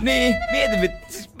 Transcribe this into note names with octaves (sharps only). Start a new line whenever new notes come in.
E5
F5
E5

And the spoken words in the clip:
Niin, mietin, siis,